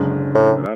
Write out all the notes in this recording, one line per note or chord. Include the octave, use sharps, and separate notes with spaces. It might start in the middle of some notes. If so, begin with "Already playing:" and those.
Already playing: F#1 F#2 D3 G#3 C#4
A2